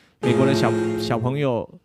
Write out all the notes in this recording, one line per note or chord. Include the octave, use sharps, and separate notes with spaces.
A2 F3 G#4